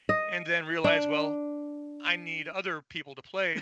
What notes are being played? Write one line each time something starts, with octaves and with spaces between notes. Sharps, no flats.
D#5
D4